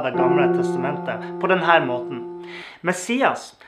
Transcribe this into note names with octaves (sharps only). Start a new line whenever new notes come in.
F3 F#4